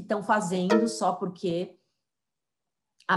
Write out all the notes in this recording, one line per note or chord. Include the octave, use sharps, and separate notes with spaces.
E4 A4 A#4 D#5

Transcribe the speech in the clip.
estão fazendo só porque a